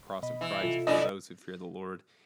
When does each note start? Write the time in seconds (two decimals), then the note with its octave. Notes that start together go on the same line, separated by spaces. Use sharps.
0.23 B2 D#5 B5
0.41 E3 E5 E6
0.61 C3 F4 A4
0.87 A#2 D4 E4 D#5